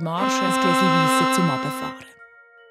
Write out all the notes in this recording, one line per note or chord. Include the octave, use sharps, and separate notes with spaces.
C4 E6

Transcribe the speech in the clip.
Margen, ein Gläschen Weisse zum Abfahren.